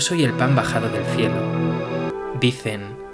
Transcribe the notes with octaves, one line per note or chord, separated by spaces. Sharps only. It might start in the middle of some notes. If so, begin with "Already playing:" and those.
B2 E3 C#5 D#6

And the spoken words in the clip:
soy el pan bajado del cielo. Dicen,